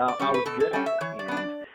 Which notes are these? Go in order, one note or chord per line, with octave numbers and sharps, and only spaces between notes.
D5
G3 C#4 C#5
B4
B2 A4
A4
G3 C#4 A4
E5
E3 C#5
D5
B3 D4
D5